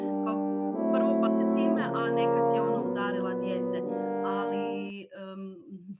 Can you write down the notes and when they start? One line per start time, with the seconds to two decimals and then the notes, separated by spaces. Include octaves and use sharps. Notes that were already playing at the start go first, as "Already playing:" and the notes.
Already playing: G3 A#3 D4 G4
0.72 F#3 A3 C4 E4
1.76 C#3 F3 A#3
2.78 A#2 F#3 B3
3.81 D3 G3 A#3